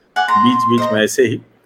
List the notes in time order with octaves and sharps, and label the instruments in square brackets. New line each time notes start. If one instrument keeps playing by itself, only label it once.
[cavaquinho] F#5 G#5 D6
[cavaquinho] A#5 [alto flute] C6
[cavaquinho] C5 D#5 A#5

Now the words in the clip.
बीच बीच में ऐसे ही